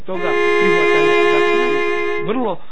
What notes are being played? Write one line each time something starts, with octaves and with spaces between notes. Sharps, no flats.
F4 G#4